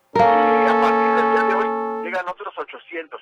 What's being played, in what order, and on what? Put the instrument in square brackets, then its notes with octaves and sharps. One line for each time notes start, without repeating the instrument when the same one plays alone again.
[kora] A#3 A#4 [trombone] C#4 [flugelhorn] A4